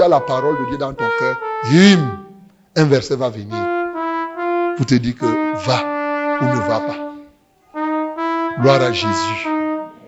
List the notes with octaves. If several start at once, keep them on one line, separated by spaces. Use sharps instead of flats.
B4
A#4
A4
G4
F4
E4
F4
D#4
D4
D#4
E4
F4
E4
D#4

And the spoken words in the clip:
as la parole de Dieu dans ton cœur, un verset va venir. Pour te dire que va ou ne va pas. Gloire à Jésus.